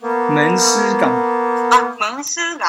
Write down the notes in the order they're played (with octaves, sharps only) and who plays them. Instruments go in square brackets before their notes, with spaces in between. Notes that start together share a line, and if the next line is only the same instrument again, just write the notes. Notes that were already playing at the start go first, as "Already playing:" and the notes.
[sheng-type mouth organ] A#3 B3